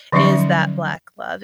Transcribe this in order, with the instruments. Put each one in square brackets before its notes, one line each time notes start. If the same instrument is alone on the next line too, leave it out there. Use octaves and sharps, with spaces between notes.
[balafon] D3 F3 F#3 C#4 D#4 E5